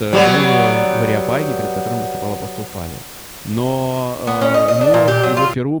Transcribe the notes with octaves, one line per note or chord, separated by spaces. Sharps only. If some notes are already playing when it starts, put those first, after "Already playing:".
F#3 G3 B3
B3
C#4
D#5
D#5
D4
A#2
G4
F#3
F4